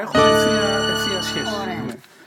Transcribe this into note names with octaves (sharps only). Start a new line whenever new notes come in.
D2 A2 A4 D#5 D6 F#6